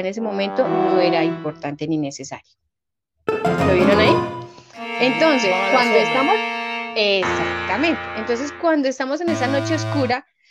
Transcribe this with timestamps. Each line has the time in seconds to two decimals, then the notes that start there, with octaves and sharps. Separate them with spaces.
0.16 G2
0.65 E3 F#4
3.29 A4
3.45 D2 F3 F5
3.58 F2 C#3 A#3 A#4 D#5
3.79 G3 G#3 C#4 D4
3.91 F2 F3 G#3 B4
4.05 B2 F4 A#4 B5
4.78 A#3 A4
7.22 F2 A#2
9.28 A2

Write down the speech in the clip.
en ese momento no era importante ni necesario. ¿Lo vieron ahí? Entonces, cuando estamos, exactamente, entonces cuando estamos en esa noche oscura,